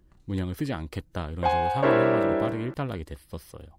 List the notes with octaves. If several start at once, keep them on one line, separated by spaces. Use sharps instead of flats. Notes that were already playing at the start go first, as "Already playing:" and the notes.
C5 F#5 G#5
G3 D4 E4 A#4 C5 C#5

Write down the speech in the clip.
문양을 쓰지 않겠다 이런 식으로 사과를 해가지고 빠르게 일단락이 됐었어요.